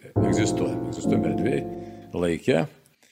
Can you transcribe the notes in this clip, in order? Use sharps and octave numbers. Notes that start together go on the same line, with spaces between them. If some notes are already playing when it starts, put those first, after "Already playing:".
B1 A2 F3 G#3 C4
A1 G#2 F3 A3 C#4